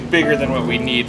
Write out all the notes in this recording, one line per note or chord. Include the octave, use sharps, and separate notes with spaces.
A3 E5
E2
A3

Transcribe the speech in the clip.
bigger than what we need